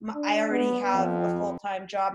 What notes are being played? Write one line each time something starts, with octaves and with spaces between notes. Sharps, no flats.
D4
B3
F2